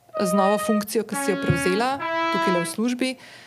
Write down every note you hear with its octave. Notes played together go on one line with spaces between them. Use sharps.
D#5
C#4
E4